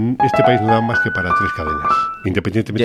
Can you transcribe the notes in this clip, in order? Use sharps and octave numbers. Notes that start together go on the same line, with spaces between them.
G#5
E5
F#5
G#5
F#6
D6
D6
D6
E6